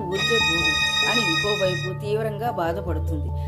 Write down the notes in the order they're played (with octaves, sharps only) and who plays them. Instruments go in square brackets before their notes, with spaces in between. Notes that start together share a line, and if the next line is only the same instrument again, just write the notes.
[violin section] D#6 A#6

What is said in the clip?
ఊరికే పోదు అని ఇంకోవైపు తీవ్రంగా బాధపడుతుంది.